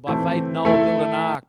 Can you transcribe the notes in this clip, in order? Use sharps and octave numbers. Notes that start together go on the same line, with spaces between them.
E3 A3 C4 E4
A3 E4 A4